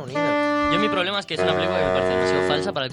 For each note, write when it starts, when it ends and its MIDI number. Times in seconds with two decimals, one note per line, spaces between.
0.15 0.98 62
1.37 2.69 42